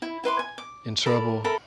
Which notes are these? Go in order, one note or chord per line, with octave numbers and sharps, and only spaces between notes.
E4
E4 B4 C6 D6
G#5
D6
A4 A#4 D5 B5
A4 A#4 E5 B5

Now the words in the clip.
in trouble.